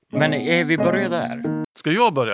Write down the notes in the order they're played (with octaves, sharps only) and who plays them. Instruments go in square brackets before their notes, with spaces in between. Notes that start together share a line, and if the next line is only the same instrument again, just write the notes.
[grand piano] B2 G#3 C#4 G#4 D#5 [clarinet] B3
[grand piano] B2 G#3 C#4 G#4 D#5 [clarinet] A#3
[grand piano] D#3